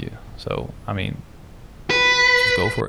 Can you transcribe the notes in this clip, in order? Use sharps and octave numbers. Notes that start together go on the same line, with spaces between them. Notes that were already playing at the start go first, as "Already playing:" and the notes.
B4